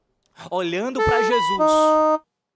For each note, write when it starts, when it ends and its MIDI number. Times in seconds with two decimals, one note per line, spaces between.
0.98 1.29 69
1.32 1.56 83
1.59 2.15 63